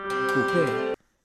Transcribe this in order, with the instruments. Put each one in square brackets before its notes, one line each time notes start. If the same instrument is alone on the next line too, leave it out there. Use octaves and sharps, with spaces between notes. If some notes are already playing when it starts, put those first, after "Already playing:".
Already playing: [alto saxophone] G3
[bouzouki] C4
G4
C4
A3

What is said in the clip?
coopère.